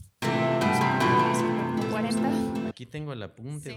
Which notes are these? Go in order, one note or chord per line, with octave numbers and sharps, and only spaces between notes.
C3 E3 A3 D4 F4
G2 B2
C3
B2 E3 A3 D4 F4
C3
F2
E3 A3
F2
E3 A3